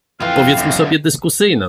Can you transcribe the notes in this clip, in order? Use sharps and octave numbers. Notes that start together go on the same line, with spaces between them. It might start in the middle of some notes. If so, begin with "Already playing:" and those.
F2 E3 F4 B4 F5
F#2 D3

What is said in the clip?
powiedzmy sobie dyskusyjne.